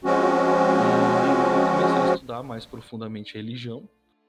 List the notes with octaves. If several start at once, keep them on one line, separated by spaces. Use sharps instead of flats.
F3 G#3 C4 C#4 F#4